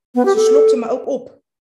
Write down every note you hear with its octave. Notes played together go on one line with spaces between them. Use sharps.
B3
G4
A4